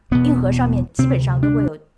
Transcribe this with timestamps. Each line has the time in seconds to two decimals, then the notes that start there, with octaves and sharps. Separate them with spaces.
0.11 E1 E2 B2 B3
0.98 D2 C3 C4
1.43 D4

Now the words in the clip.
运河上面基本上都会有。